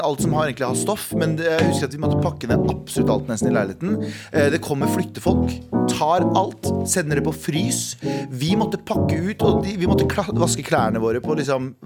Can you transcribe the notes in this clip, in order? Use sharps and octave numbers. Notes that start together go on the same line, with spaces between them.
C#2 B2 G3 B3 E4
A#2 F3 A#3 D#4 G4
A1 A2 E3 A3 C4
G2 D3 F3 A#3 C#4
G1 F2 D3
E1 D#2 D3 F#3
D#2 D3 G3 B3
E1 E2 C#3 F3 G#3
G#2 E3 A3 D4
G#1 G2 D#3 G#3 B3
G#2 F3 A#3 D#4
E1 E2 B2
A#2 F#3 B3 D#4 F#4
A2 F3 A#3 C#4 E4
F#2 C#3 F#3 A#3
D#2 D#3 G#3 B3
A#2 F3 A#3 D4
C3 D#3 G#3 C#4
G1 G2 E3 A3
G#1 F#2 D3
F1 D#2 C#3 E3 A3
F1 E2 C3 D#3 G3
A#1 A#2 G3
B1 B2 F#3
F3 A#3 C#4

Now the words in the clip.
Alt som har egentlig har stoff. Men jeg husker at vi måtte pakke ned absolutt alt nesten i leiligheten. Eh, Det kommer flyttefolk. Tar alt, sender det på frys. Vi måtte pakke ut, og de, vi måtte vaske klærne våre på liksom